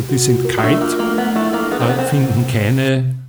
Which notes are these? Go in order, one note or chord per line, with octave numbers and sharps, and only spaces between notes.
F#4
F4
A#4
G#3
A3 D4
A#3 F4
A3 A#3
B3 D4
A3 E4
A#3 A4
B3 G#4
C4
B3 C5
C4